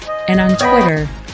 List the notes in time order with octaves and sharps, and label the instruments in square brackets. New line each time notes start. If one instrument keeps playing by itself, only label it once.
[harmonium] D#5
[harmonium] B3 G5 [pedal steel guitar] C#5 D#5 B5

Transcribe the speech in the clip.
and on Twitter